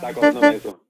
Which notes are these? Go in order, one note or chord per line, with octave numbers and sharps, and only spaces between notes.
D4
D4